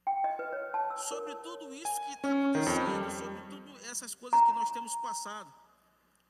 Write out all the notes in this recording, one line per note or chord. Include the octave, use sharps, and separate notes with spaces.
G5
D#5
B4
C#5
A5
E6
A#4
C#5
G#5
C#4
D#3
F2
G3
A#5